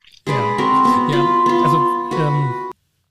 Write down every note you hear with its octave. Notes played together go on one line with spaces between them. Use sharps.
G#3 G#4 B4 D5
C4 F#4 A#4
B3
F4 B5
B3 F4
F#4 B4